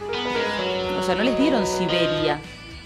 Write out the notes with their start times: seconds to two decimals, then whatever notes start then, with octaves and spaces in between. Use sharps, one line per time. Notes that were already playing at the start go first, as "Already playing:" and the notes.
Already playing: G#4
0.09 A#4
0.14 B3
0.25 B4
0.34 G#3 A#4
0.41 B4
0.58 F#3 C#5
1.23 D#5
1.40 B4
1.56 B4
1.73 B4
1.89 F3 D#5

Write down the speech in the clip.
O sea, no les dieron Siberia